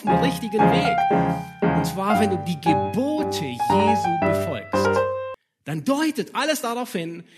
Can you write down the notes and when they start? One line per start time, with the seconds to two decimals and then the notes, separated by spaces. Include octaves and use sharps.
0.07 E2 C#3 F3 G#3 G#5
0.59 E2 C#3 F3 G#3 G#5
0.72 F5
0.85 F5
0.98 G5
1.10 E2 C#3 F3 G#3
1.62 E2 C#3 F3 G#3
2.10 F5
2.14 G2 G3 G5
2.66 G2 G3 G#5
3.18 G2 G3
3.60 G#5
3.70 G2 G3 A#5
3.80 A#5
3.87 G#5
4.04 G5
4.22 G2 G3 E5
4.73 G2 G3 C5
4.85 A#4
4.96 C5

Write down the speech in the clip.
dem richtigen Weg. Und zwar, wenn du die Gebote Jesu befolgst, dann deutet alles darauf hin,